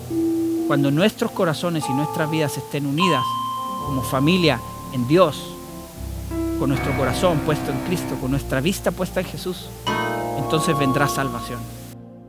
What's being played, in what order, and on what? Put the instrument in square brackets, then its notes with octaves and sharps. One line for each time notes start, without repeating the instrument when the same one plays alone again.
[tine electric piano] E4
[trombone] A4 [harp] G#5 A5 D6
[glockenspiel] B5 C6 G7
[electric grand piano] E4
[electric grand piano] G1 B2 C#7 [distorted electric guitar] C2
[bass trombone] A#2 [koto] A3 D#4 [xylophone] B5
[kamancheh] F5 C#6